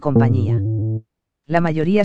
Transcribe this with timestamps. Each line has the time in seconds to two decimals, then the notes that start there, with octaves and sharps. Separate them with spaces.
0.16 A#2
0.32 G2
0.48 A#2
0.58 G2
0.65 A2
0.78 G2
0.81 A2